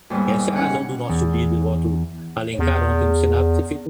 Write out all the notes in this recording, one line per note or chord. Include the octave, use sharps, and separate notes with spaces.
D#2 G#2 G3 A#3 B3
C4 C#4 F#5
E2
E2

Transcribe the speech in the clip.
Essa é a razão do nosso líder, o Otto Alencar, ontem no Senado, ter feito